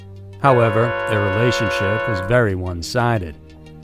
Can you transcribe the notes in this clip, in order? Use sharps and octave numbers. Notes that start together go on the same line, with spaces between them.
F4 A4 B4 C#5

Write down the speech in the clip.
However, their relationship was very one sided.